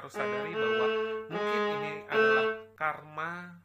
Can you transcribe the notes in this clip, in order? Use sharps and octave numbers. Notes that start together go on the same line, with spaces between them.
G#3
A3
G#3
A3